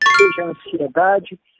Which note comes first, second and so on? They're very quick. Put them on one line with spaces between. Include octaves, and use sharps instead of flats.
A6 C#6 C7 F6 D7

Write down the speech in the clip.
seja ansiedade,